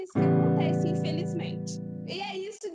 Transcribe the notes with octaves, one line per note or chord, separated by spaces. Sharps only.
A2 C#3 E3 G3 B3